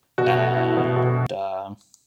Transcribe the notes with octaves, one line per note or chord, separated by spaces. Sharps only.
B2 F#4
A3
E4
B2
B2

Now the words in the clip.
And uh,